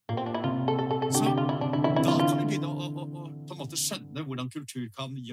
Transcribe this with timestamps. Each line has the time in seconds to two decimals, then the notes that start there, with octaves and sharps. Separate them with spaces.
0.09 A#2 A#3
0.17 C4
0.26 D4
0.34 E4
0.44 C3 F4
0.68 A4
0.79 A4
0.91 A4
1.02 A4
1.10 C3
1.14 D3 G4
1.26 G4
1.38 F4
1.49 E4
1.61 C3 D4
1.73 D3 E4
1.84 E3 E4
1.96 C4 E4
2.08 E3 F4
2.19 D3 F4